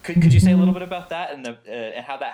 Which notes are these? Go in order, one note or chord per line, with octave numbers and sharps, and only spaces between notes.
F3
E3
B2
G2
F#3